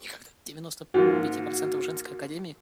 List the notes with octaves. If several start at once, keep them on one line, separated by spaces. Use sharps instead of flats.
G#2 F3 A#3 F#4